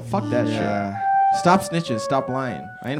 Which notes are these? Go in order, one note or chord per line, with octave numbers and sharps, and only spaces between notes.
D4
F5
G5
D5
C#5
F#5